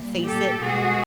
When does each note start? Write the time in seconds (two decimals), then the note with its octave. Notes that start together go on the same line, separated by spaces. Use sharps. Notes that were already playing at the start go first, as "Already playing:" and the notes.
Already playing: A#2 G3
0.24 G4 A4
0.60 B2 G#3 F#4 G#4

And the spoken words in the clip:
face it